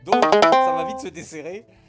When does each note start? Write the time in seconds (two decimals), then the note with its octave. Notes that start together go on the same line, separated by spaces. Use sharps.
0.12 B3
0.22 D#3
0.32 G#3
0.42 E3
0.52 C4